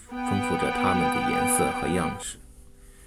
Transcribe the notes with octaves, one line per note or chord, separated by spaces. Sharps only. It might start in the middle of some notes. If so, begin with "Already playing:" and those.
B3 G5